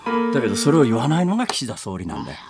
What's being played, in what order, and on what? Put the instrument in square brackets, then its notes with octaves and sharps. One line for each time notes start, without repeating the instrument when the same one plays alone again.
[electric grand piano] A#3 A4 A#4 B5 D#7